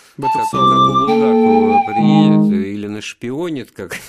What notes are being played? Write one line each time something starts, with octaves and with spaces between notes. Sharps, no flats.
A5
C2 D6
A#3 A4 G5
D#3 G#3